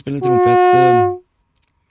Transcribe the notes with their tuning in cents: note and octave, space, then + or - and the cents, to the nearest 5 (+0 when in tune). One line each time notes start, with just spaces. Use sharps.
F#4 -40